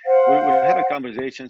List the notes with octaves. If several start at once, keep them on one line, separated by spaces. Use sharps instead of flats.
C5 F5 F#5